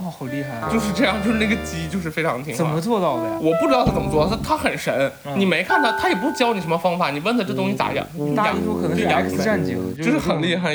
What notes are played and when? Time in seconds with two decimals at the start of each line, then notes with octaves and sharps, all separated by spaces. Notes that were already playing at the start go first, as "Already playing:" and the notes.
0.25 D4 D5
0.62 D2 D#3 G#4
0.94 D#2 D5 F5
3.12 E4
3.51 E5
3.86 G1 C#2 C3 G3
5.70 G4 G#5 A5 F#6 G6
7.47 C3
7.79 G1
8.17 D3
8.50 F2
9.15 F#2
9.51 F#2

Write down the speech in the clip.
哦，好厉害啊！就是这样，就是那个鸡就是非常听话。怎么做到的呀？我不知道他怎么做，他他很神。你没看他，他也不教你什么方法，你问他这东西咋养。大姨夫可能是 X 战警，就是很厉害。